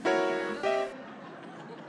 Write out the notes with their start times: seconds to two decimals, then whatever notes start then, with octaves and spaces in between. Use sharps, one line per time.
0.05 E4 F#4 A#4 C#5
0.63 G4 D#5 E5